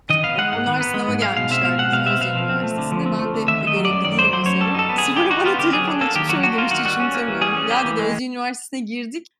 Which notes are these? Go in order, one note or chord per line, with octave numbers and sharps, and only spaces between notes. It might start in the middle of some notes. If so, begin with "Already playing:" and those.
D#3 D#5
B3 F5
G#3 F#5
G#2 F#5
D#3
B3
G#3
G#2
G#3 F5
B2 F5
C4 E5
B2 F5
G#3 F#5
B2 F5
C4 E5
B2 F5
F3
C4
A3
D3
F3
C4
A3
D3
D#3 E5
A3
D#5
F#3
F#2 D5
D#3 D5
A3 C5
F#3 C5
F#2 C#5
G3 A4
D#4 A4
B3
D3 G#4
G3 G4
D#4 F#4
B3 F4
D3 G4
F#3 G#4
D4
A#3 A4
D#3 G4
F#3 F#4
D4 F#4
A#3 F4
D#3 F#4
G3 F#4
C#4
A#3
E3
G3 G#4
C#4
A#3 G4
E3
G#3